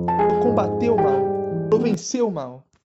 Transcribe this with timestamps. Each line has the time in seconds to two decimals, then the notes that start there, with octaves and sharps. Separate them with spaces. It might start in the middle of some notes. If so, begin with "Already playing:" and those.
Already playing: F2
0.08 A5
0.18 G#3 G#4 G#5
0.45 G#2
0.71 G#3
0.98 G3 G4 G5
1.25 G3
1.51 E3
1.77 B3